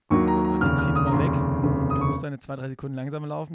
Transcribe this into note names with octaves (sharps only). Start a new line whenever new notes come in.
D#2 D#3 F#3 A#3 C#6
A#5
A#5
F1 D#2 C#3 F6
F6
D#6
A#5
F1 D#2 C#3 C6
F1 D#2 C#3
D#6
C#6